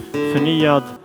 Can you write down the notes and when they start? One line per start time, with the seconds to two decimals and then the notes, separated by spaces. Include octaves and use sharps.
0.14 D3
0.37 B3
0.60 B3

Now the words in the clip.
förnyad